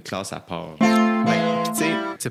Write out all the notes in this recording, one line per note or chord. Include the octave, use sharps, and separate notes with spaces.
A3 C4 F4 A4
E3 G#3 A#3
G3 E4